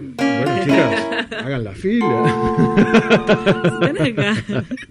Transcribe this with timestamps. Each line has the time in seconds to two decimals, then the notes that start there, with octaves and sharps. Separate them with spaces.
0.19 A#3 C#4
0.46 F4
0.69 C#4 E4 A#4
2.01 A3 A#3 F4 A4 F#5 C6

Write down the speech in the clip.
Bueno, chicas, hagan la fila. Están acá.